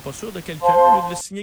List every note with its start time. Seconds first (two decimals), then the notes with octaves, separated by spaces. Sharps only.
0.61 C5 F5 A5 C6